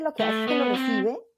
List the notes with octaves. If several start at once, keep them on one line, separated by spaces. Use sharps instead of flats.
A3
B3
C4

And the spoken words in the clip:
lo que hace es que lo recibe,